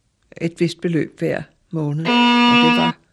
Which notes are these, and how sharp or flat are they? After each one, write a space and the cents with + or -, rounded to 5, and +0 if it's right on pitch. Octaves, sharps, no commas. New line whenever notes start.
B3 -45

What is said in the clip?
et vist beløb hver måned. Og det var